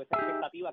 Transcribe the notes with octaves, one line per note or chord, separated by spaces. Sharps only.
D#4 G4 G#4 E5